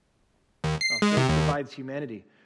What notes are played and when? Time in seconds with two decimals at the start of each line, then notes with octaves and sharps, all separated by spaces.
0.64 D#2
0.81 C7
1.02 G#3
1.17 C3
1.29 D#2